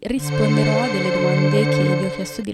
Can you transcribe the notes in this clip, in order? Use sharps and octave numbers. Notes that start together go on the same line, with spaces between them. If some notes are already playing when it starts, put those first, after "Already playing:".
D3 C5 C#7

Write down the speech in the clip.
risponderò a delle domande che vi ho chiesto di